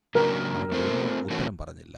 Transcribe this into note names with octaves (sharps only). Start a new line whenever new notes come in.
C#3 F#3 A#3 D4 G4 A#4
A3 C4 F4 A4 C5
E3 A3 C#4 F#4